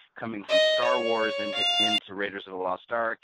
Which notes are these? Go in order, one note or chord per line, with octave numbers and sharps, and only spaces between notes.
D#5
C#5
F5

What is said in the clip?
coming from Star Wars into into Raiders of the Lost Ark.